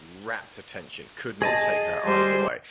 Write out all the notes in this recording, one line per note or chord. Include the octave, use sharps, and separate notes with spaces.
G#4 D#5 A5
G3 C5